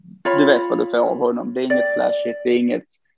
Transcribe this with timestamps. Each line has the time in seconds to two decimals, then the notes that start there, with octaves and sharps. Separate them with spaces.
0.25 F4 C#5 B5
1.70 D5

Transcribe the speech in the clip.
du vet vad du får av honom. Det är inget flashigt, det är inget